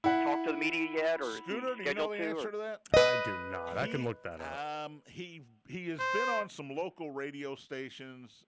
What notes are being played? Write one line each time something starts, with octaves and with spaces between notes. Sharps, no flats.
E4 F#5
B4 D#5
C5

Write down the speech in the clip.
talked to the media yet, or Scooter, is do he you know the to? answer or- to that? I do not. I can look that up. Um, he he has been on some local radio stations.